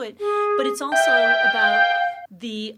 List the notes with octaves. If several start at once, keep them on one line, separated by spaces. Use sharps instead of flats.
G#4
E5 G5
F5